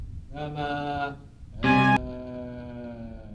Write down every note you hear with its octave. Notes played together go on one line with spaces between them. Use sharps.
C3 G3 G#5